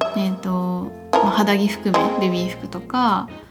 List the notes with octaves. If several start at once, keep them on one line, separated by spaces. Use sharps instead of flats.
E5
E3 F3 A#4
G#3 C4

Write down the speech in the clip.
えっ、と、まあ、肌着含めベビー服とか